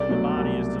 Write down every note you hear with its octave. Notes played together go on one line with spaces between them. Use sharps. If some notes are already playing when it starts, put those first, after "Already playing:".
Already playing: C2 D5
B2 F#3 A3
C2